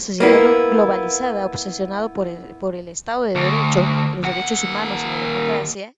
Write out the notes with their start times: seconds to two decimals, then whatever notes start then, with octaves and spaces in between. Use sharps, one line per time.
0.20 A#3 B3 E4
3.35 D2
4.23 D#2 F#5